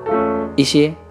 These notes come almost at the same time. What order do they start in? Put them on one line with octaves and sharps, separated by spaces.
A4 F4 A3 C#4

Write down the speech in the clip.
一些